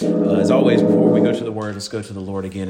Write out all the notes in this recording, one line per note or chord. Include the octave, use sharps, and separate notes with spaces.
F3 G#3 A3 B3 D4 D#4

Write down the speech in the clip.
uh, as always, before we go to the Word, let's go to the Lord again